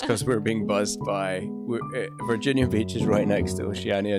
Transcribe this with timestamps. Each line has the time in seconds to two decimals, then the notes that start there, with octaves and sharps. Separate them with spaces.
0.20 D3
0.60 G#3 B3
1.01 D3 B5
1.40 G#3 B3
1.81 D3 D6
2.20 G#3 B3 B5
2.61 F#2
3.00 D3 F3 G#3 B3
3.40 F#2